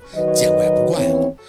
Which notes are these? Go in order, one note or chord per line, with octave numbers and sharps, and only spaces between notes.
D#3 F#3 F#4 B4 D#5
D#2 E3 B3 C4 C#5